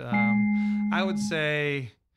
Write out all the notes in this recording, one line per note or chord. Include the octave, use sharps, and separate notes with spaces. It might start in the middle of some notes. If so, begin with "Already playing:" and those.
G#3 G#5 C7